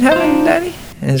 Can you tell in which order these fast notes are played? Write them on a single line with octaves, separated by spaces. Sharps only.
C5 F4 D4 D#4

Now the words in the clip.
heaven, Daddy? And